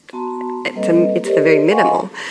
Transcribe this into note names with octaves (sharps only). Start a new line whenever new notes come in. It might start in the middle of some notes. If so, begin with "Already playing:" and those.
B3 F#4 A5 A#5 C6
G3 A#3 C4 A4 B4 D#5
G4 A4 A#4 C5 D5 D#5
D#5 F5 F#5 G#5 C6 C#6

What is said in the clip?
it's, a, it's the very minimal,